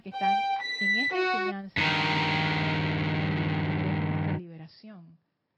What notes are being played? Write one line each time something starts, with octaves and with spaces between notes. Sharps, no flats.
G5
B6
F#4
G2 D#3